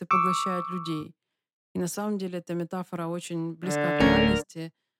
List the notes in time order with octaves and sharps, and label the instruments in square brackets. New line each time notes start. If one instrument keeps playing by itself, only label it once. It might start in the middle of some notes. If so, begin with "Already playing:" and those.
[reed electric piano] C#6 D6 E6
[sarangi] D3
[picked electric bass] D1 D#2 A3 [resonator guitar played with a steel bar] C#4 [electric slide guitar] A#4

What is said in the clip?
и поглощает людей. И на самом деле эта метафора очень близка к реальности.